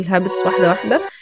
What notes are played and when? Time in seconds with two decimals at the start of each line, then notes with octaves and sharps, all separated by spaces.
0.14 F#4 B4 C#5 A#5 B5
0.66 G4